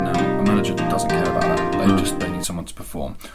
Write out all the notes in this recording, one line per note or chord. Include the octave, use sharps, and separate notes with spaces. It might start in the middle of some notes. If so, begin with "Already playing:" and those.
Already playing: C3 A#3 F4 G4
G3 D#4
A#2
F3 A#3 D#4
F2 G4
F4
F3 D#4 G4
F4 A#4
G2
D#5 G5
D#3 C4
A#4 D#5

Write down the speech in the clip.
Now, a manager doesn't care about that. They just they need someone to perform.